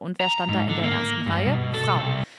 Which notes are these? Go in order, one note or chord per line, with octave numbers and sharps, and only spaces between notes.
A#5
G#2
D3
A#3
G2
B2
A4
C2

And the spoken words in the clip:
Und wer stand da in der ersten Reihe? Frauen.